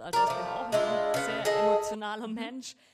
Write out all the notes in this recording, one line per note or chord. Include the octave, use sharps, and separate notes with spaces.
A#4 D5
F3 A3
G#3 D4 E4 F4
C#3 B3
G#4 A4 D#5